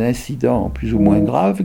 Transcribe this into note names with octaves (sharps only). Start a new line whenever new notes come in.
C2
E3 D#4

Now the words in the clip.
incident plus ou moins grave